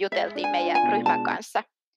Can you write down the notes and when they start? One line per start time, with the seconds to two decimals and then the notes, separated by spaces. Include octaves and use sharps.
0.12 G#3 E5
0.35 D4
0.44 G#5
0.59 F4
0.75 G#5
0.83 B2
1.06 G#3 A5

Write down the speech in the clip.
juteltiin meidän ryhmän kanssa,